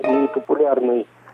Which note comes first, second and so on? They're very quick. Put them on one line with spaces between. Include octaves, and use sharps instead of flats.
D#5 A5 A4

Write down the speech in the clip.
И популярный